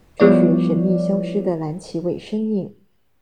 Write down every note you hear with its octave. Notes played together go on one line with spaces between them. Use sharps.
F3 G3 B3 E4 C#5 D5